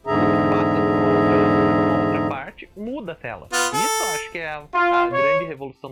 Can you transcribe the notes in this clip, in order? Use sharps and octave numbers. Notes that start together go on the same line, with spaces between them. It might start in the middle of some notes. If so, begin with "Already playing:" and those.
E2 G#2 D3 G#4 E5 A#5
B3 F4
A4
F4
C#5